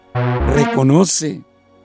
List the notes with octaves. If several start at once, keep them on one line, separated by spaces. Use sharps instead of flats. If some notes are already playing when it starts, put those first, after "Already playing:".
B2
C#2
A#3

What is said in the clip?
reconoce,